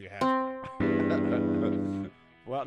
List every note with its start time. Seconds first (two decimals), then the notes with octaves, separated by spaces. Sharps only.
0.21 C4
0.80 E2 G2